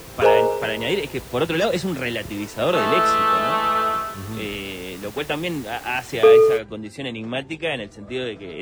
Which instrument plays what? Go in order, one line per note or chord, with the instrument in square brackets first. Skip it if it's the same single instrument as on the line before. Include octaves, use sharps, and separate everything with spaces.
[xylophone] G#4 A#4 C5 D#5 G#5 A#5
[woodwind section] E3 G#3 A3
[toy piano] A4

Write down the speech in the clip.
para, para añadir es que por otro lado es un relativizador del éxito, ¿no? Eh, lo cual también ha- hace a esa condición enigmática en el sentido de que